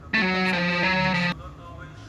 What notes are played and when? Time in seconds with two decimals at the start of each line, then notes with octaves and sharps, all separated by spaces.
0.14 A3
0.22 F#3
0.53 F3
0.83 F#3
1.14 F3